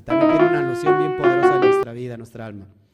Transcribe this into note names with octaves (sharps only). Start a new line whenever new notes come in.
E4
D#4
E4
F4
F#4
F4
F#4
G4